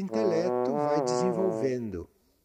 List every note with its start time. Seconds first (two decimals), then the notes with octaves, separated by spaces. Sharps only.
0.11 A2
0.42 B2
0.72 D3
1.04 B2
1.34 A2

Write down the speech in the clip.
intelecto vai desenvolvendo.